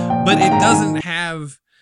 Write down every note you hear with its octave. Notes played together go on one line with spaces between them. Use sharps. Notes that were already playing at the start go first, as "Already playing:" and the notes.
Already playing: A#2 F3
A#2 G5
D#3 G5
G5
G#2 A#5
G#5
D#3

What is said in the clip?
but it doesn't have,